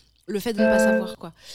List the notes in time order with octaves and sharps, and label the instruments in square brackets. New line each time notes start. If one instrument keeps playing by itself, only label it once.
[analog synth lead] A3 [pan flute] C5